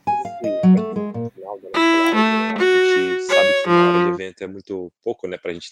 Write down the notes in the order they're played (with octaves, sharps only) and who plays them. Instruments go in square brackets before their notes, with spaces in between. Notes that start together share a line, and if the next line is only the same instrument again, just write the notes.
[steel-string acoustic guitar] G#5
F5
D#5
F#3
A3
G#3
A#2
[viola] E4
A3
F#4
C#5
F3